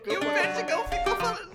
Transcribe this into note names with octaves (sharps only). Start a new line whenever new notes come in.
C#5
D4
F#3
C#5
F5
G4
F3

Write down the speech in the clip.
campo o até- Perdigão ficou falando,